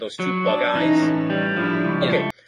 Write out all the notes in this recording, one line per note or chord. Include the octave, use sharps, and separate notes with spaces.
F#3
D4
E3 C#4 D#4
A2
G3
F3 D4 E4
C#2
A3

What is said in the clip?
those two bug eyes? Yeah. Okay.